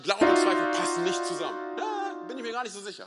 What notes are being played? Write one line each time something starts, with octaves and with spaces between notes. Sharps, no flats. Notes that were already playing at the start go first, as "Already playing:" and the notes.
D#4 F4 F#4 D5 E5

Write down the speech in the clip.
Glaube und Zweifel passen nicht zusammen. Ja, bin ich mir gar nicht so sicher.